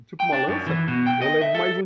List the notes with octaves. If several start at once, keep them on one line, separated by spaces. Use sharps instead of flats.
G5
D4
F#2
E3
B2
G5
D#5
E5
A4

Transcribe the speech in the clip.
tipo uma lança, eu levo mais um